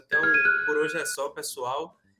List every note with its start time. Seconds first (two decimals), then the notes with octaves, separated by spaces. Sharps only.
0.12 G#6
0.23 F6
0.34 D#7
0.45 F#6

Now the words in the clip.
Então, por hoje é só, pessoal.